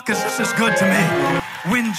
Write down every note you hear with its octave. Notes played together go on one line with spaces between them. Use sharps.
G#3 C4 A#4
G3 A#3 C5
F3 G#3 C#5
E5
F5
E3 G3 E5
F4
C#3
C3 E3 C#4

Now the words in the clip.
Because this is good to me. When